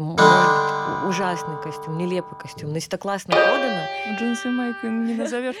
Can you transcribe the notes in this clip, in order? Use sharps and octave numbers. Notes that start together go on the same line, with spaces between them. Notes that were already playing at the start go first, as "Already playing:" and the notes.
D3 G3 G#3 D4
F4 G4 G#4 C#5 D#5